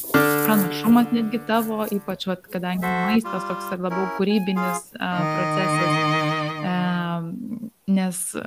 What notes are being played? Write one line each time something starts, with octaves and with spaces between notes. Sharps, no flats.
D3 D4 D6 F6
F#4 A4 C5 E5
G3 F4
C#4 E4 A#4
G#5
F4 G#4 F5
D#3 D#5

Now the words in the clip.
pranašumas netgi tavo, ypač, vat, kadangi maistas toks ir labiau kūrybinis uh, procesas. Uh, nes,